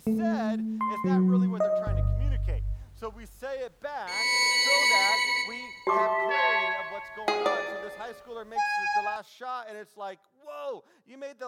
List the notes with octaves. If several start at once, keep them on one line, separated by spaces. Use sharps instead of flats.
A3
C6
F#3
D#5
G1
B5 C#7
G4 E5 A5 C6 D6
C#5
G#4
D5
G#5